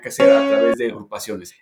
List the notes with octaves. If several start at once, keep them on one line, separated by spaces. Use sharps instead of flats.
C#4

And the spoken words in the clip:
que hacer a través de agrupaciones.